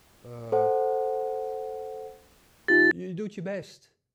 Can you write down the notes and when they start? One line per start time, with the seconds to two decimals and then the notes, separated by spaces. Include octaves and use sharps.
0.52 A4 C5 F#5
2.68 D#4 F4 G4 A6